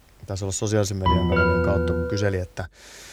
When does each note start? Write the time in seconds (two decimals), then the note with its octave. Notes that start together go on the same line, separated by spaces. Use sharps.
1.06 E2 B2 F3 B5
1.32 B4 F6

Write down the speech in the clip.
taisi olla sosiaalisen median kanavien kautta, kun kyseli, että